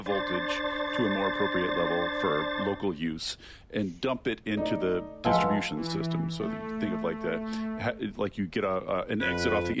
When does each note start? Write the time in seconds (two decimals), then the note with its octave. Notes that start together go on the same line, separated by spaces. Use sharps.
0.06 D4 C5 A6
4.57 A3 D#4 A4 D5
5.25 F3 G#3 A3 A4 B4 F5 F#5 A5
5.76 E3
6.39 A3
9.21 F2 B4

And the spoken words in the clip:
voltage to a more appropriate level for local use and dump it into the distribution system. So you think of like the like you get a, an exit off the